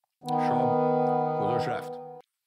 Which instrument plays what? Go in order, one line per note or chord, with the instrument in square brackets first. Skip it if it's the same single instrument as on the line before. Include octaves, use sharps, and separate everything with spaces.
[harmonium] D#3 B3